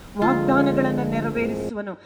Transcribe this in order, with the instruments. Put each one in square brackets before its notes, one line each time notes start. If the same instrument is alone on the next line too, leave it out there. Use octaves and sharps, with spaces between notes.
[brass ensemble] D3 F3 G#3 [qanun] F4
[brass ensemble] A2 F3 G#3 C4